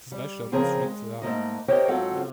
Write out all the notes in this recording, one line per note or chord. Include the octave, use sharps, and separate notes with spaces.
G3
C#3 F3 C4 G#4 A#4 A#5
G#3
G#2 A3 A#3 D#5
G4 A#4 C5 C#5 D#5 G5
G#2 F#3 C4 F4 A4 F#5